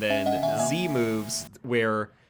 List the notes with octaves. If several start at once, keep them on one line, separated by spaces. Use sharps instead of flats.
C#4 E5 G#5
C#4 D#5 F#5
D#3 E5 G#5
A#3 E5 G#5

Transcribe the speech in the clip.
then. Z moves where